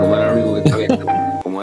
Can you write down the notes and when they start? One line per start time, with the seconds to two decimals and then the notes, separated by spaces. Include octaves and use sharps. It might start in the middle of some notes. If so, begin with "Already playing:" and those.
Already playing: G2 D#3 A#4 D#5
0.12 D#5
1.07 G5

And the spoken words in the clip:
como era el único que sabía, como